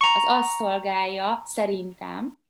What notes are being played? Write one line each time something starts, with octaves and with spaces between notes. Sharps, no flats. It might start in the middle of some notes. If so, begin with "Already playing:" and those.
A#5 C#6